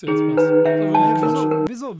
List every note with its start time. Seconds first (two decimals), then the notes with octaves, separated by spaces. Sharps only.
0.08 D#3 G#4
0.37 B4
0.65 D#3 E5
0.95 A5
1.23 A#4
1.51 A#4